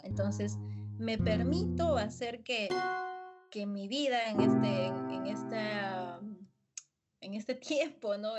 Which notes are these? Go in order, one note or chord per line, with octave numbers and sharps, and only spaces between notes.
G#2
F2 B2 F3
F#4 C6
A2 C3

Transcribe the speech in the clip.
Entonces, me permito hacer que, que mi vida en este, en, esta, en este tiempo, ¿no?